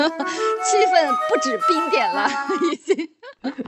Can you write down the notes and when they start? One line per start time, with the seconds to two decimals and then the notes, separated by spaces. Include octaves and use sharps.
0.04 E4
0.20 F#4
0.36 A4
0.58 F#5
1.08 D#6
1.20 D#5
1.60 E6
1.75 A5
2.12 C#4
2.48 D6